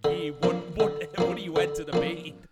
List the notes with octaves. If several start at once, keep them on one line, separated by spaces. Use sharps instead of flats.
D3
F3 A#3 D4
D3
F3 A#3 D4
D3
F3 A#3 D4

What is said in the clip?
gear, what what what do you add to the band?